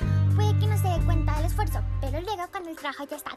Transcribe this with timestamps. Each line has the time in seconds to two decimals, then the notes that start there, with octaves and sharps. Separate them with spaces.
0.01 G2 D3
0.97 G1 F#2